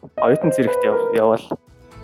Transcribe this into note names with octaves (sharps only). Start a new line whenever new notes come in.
D#5
C5
B4
A#4